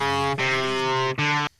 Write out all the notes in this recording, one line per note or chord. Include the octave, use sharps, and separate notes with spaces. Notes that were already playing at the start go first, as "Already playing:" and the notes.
Already playing: C#3
C3
D3